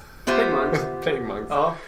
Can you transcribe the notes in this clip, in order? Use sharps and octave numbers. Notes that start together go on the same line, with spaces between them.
B3 F4 G4 C5 E5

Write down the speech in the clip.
Plague Monks. Plague Monks. Ja.